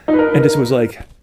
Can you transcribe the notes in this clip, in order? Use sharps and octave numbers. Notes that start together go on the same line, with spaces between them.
D#4
B4
A#4